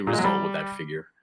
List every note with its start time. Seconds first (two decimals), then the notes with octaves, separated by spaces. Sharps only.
0.07 A#2
0.13 G#3
0.18 F#3
0.24 G3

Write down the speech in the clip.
result with that figure.